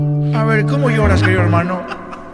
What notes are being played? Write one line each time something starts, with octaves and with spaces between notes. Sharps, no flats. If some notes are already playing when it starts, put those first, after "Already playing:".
Already playing: D3
E2
F2
G#2
G#2